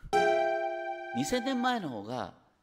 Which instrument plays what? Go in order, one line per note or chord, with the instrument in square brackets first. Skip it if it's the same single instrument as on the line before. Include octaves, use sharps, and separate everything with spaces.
[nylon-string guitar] F4 E5 [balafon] G#4 [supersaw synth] G5